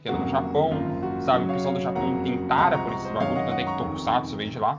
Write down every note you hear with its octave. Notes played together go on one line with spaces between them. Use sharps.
F1 F2 C#3 F#3 A#3 F#4
G#1 F#2 F3 A#3 F4
F#4
F#2 C#3 F#3 F#4
C#5 F5
C#5 F5
F#1 F2 C#3 F#3 A#3 F#5 A#5
C2 C3 F3 G#3 F#5 A#5
A#5 C#6
A#5 C#6
C5 D#5
F#2 D#3 G#3 C#5 F5
D#5 F#5
D#5 F#5
A#5 C#6
F1 F2 D#3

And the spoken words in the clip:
que era no Japão sabe? O pessoal do Japão tentara por esse bagulho, tanto é que Tokusatsu vem de lá.